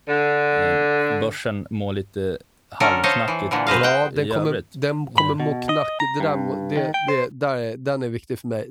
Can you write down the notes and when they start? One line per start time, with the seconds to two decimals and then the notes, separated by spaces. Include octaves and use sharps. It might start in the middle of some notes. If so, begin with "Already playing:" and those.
0.08 D3
2.80 D3 C#4 A4 A#4 G#5
3.03 A4 C5 C#5 D#5 F5
3.28 E3
3.51 A#2 D3 E3
3.67 B4 C5 D#5 F5
3.83 F#5 G5
5.18 B5
5.40 B2
5.69 D#5
6.00 A#5
6.20 G2
6.77 D#3
6.94 G5
7.08 C5